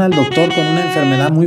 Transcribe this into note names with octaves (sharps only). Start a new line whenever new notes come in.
G#4
F#4
F#4